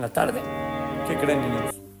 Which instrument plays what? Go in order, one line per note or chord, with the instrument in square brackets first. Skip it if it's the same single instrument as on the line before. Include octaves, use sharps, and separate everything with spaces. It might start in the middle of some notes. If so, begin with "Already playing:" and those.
[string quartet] D#2 C#3 G#3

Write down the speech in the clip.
la tarde, ¿qué creen niños?